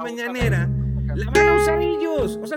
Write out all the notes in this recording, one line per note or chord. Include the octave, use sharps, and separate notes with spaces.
C2 G#3
G#4
D#3 A3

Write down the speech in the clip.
mañanera la van a usar ellos. O sea,